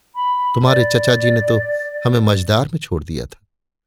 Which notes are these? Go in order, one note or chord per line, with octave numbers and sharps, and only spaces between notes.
B5
D5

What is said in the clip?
तुम्हारे चचा जी ने तो हमें मजदार में छोड़ दिया था।